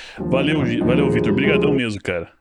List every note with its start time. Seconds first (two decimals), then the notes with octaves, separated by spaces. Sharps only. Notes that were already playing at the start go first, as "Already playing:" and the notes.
0.18 D#2 D3 F3
0.34 D#4
0.49 D#4
0.65 D4
0.81 D#2 D3 F3 D#4
0.97 G#3
1.12 G#3
1.28 G3
1.44 D2 C3 F3 G#3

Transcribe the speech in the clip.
Valeu, Gi- valeu, Vitor. Obrigadão mesmo, cara.